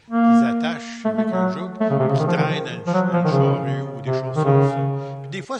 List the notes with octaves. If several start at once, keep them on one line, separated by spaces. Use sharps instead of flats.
A#3
A3
A3
F#3
A3
C#3
C3
C#3
D#3
F3
D#3
F3
F#3
F3
D#3
C#3
C3
D#3
C#3